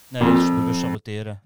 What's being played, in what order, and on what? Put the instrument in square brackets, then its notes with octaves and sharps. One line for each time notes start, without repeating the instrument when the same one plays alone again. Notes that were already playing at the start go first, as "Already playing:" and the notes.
[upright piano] F2 [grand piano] A#2 A#3